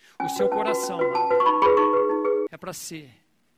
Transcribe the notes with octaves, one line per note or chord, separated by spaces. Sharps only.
C#4 G#5
F#4 B4
C#4 A5
F#4 B4
C#4
F#4 B4
C#4 A5
F#4 B4
C#6
D#4 B5
G#4 B4 B5
D#4 C#6
G#4 B4
D#4
G#4 B4